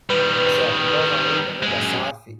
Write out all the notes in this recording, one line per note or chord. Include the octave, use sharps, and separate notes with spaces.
D#3 G3 B4
F#2 G#3